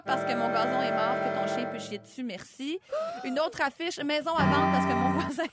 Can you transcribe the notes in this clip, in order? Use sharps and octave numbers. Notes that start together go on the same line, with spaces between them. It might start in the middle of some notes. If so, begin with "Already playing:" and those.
A2 D#3 G3 E4
F#2 D#3 G3 G4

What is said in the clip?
parce que mon gazon est mort que ton chien peut chier dessus, merci. Une autre affiche, maison à vendre parce que mon voisin